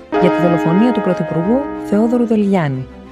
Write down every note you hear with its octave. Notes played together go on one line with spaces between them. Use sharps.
D#4 G#4 F5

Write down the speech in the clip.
για τη δολοφονία του Πρωθυπουργού Θεόδωρου Δελγιάννη